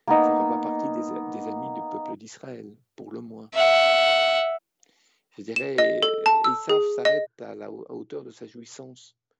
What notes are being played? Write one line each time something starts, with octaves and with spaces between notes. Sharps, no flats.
A#3 B3 D#4
E5 F#5
E7
D#5
A4
A5
E6
G#4
D#5